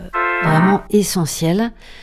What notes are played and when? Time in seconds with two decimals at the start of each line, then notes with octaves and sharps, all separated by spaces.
0.13 F4 A4 C5 E5
0.45 C3 G3 A3 D4 D#4